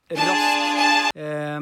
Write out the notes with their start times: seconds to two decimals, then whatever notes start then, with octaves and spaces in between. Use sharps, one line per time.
0.16 D4 F4 G#4 A5
0.75 A5